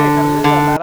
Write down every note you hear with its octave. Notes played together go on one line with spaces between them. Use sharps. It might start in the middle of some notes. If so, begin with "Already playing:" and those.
Already playing: D3
D3